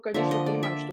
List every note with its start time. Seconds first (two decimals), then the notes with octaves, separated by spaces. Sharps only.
0.14 D3 F3 A#3 E5
0.31 D#5
0.46 D5
0.63 E5